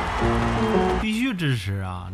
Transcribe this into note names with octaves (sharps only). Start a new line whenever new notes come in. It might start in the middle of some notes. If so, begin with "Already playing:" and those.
A#2
A#2
A3
F#3